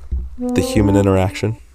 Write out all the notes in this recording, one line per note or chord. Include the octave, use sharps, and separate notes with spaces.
B3
C4
D4